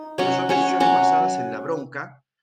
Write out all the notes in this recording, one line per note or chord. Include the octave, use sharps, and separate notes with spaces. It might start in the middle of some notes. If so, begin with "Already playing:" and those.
Already playing: D#4
F#3 C#4 F#4 C#5
F#3 C#4 F#4 C#5
F#3 C#4 F#4 C#5